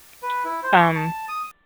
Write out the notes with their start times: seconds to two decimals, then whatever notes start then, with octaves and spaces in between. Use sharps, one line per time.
0.23 B4
0.44 E4
0.63 C5
0.79 C#6
0.96 A5
1.29 D#6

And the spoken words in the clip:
um